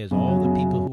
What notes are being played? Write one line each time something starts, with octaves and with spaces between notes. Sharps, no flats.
F#2 C#3
F#3
C#3
F#3